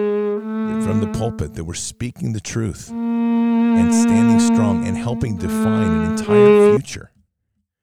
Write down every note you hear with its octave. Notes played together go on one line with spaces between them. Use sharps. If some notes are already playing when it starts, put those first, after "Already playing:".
Already playing: G#3
A3
A#3
A3
G#3